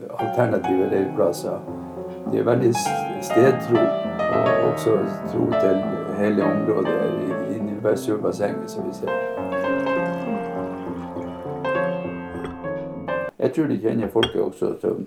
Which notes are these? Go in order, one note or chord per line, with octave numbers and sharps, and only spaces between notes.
F#3 F5 G5
F2
F#5 G#5
C3
D#3
F#3
F2
F#3
A1
G2
G#5
D3 F5 G5
F#3
D#5 F5
A1
G3 D5 E5
F1
D#5
D#2 E5
C#5 D#5
D#3
G3
F1
A3 D5 E5
A1
G#2
E3 C#5 D#5
A3
C5 D5
A1
A3 C#5
C2
C3
F3
A3
C2
A#3 C5
F#2
C#5
C#3 C5
C5
F3
A#3
F#2
F2
F2
D3
C5
F3 C#5
F2
F2
D#3 C#5
F#1
C5 D5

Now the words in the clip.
alternative leirplasser. De er veldig stedtro, og også tro til hele området her inne i Vestfjordbassenget, som vi sier. Jeg tror de kjenner folket også,